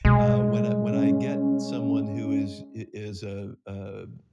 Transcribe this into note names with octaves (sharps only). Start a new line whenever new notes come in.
B2 G3 G#3
C#4